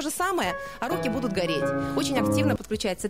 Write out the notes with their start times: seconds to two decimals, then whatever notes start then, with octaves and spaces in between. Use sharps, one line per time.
0.46 C#5
0.91 E3
1.47 C#5
1.61 C#3
2.16 G#2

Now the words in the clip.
же самое, а руки будут гореть. Очень активно подключается